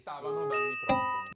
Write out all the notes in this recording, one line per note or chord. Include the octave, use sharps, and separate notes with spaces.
G#4
D#6 A#6 E7
C4 B5